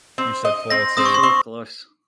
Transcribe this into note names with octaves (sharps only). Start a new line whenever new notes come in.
C4
D#5
C4 A#6
C4 D#6
C#6
C6
C4 C#6